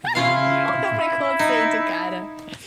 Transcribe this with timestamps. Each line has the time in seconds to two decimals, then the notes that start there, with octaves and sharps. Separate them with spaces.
0.15 C#4 E4 F4 F5
1.39 D#4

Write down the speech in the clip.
Ele é geminiano. Olha o preconceito, cara.